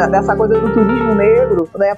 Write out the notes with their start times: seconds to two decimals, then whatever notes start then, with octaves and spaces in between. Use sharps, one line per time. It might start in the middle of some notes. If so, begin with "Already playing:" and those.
Already playing: C#2 C#3 F3 G4
0.54 A4
0.66 A#4
0.78 A4
0.89 A#4
1.01 A4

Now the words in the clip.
Nessa coisa do turismo negro, né?